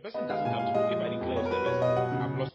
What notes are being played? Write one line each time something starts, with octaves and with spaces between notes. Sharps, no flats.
B3 D#5
G#3 F5
A#2 G#5
A#2 F5
G#3 D#5
F3
B3
F2
B3 C#5
A#4
F#3 B4
B2 C#5
B2 D#5
F#3 F#5
C#3